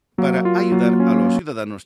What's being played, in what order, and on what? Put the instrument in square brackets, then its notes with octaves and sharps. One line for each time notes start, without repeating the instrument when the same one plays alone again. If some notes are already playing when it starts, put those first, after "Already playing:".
[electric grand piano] F#3 [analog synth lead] A#3
[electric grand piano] F4
F#3
C#4